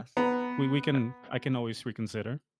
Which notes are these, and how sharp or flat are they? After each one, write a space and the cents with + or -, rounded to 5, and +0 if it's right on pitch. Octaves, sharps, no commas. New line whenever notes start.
B3 +0 A#5 +0